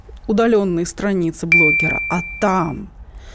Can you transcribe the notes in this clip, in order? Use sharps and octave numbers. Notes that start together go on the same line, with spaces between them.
D7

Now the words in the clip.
удаленные страницы блогера, а там